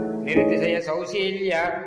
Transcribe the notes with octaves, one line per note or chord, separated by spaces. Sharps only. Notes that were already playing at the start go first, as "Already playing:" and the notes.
Already playing: E3 A3 D#4 G#4 C#5
E3 A3 D#4 G#4 C#5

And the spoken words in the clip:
நிருதிசய சௌசீல்ய